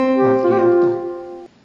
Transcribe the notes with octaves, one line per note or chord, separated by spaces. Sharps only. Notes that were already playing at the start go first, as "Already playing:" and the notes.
Already playing: C4
G4
F4
G4
F4